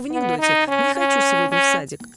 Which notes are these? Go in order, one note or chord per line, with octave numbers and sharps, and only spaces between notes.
B3
D#4
C#4
C#4
C#4